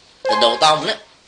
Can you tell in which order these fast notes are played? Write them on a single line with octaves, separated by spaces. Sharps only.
C5 G#5 C6